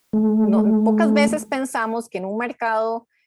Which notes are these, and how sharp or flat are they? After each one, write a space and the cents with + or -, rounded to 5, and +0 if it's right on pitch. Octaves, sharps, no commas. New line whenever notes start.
A3 -35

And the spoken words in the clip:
no, pocas veces pensamos que en un mercado,